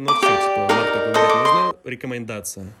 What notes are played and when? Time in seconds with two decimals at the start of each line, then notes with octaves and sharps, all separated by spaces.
0.08 D6
0.22 G4 D5
0.69 D#4 A#4 D5
1.14 A4 C5 D#5 D#6
1.29 D6
1.45 C6